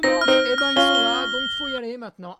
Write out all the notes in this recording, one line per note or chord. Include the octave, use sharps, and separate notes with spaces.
C4 D#4 A#6
F6
C4 D#4
F6
F6
C#4 F4 G7
G7